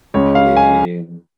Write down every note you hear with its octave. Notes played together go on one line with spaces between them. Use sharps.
C#2 C#3 G#3 C#5
F5
G#5